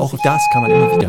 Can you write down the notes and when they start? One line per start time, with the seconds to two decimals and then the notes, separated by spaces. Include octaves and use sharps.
0.18 G#5
0.66 F3 A4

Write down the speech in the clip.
auch das kann man immer wieder.